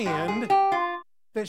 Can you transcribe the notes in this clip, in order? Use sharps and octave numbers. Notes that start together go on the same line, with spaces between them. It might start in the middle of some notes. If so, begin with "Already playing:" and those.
G#2 F3 G#3 G4
G#4
G4
F4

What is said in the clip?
end, that